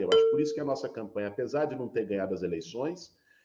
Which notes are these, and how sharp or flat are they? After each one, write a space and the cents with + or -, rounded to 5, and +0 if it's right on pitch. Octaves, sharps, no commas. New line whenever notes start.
A4 +40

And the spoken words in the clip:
Eu acho por isso que a nossa campanha, apesar de não ter ganhado as eleições,